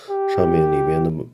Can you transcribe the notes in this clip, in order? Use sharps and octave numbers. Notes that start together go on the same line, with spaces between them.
G4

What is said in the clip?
上面里边的